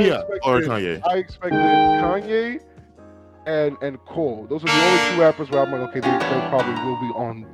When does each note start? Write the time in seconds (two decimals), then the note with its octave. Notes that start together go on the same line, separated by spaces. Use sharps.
0.17 D5
1.51 D#3 G#3 G5
4.68 A#3 D4 A4
5.52 F4
6.02 G#3 C#4 F4 G4
6.20 E3 G3 B3 D4 C#5
6.59 G2 B2
6.76 A#5